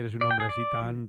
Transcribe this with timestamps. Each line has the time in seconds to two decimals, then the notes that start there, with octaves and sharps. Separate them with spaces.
0.21 D5
0.31 G5
0.40 G#4
0.49 D5